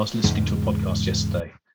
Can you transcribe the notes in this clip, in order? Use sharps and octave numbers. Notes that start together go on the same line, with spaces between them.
E2 G#2 C#3 G#3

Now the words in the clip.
was listening to a podcast yesterday.